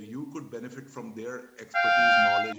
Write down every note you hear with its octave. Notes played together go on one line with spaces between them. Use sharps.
F5 G5